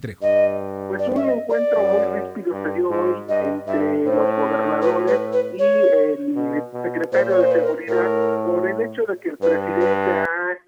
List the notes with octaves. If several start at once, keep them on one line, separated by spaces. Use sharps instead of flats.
G2 D#5
D5
E5
D#5
D5
F#2
G2
G#2
G2 D#5
G2 E5
A2 C5
B4
B4
B4
C#5
B2
B2
A#2 C5
C#5
C5
B4
A#4
A2 A#4
G2 B4
B4